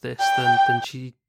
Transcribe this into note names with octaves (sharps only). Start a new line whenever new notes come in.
G5